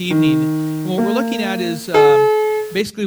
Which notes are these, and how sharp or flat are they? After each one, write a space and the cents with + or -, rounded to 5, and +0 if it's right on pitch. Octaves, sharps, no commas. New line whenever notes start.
D#3 +5
A#3 -30
A4 -45